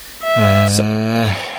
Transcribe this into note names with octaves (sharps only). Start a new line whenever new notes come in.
E5